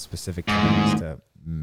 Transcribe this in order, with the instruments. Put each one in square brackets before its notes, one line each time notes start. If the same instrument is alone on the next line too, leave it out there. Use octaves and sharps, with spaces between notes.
[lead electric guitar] G#2
[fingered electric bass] D#2 A2 D#3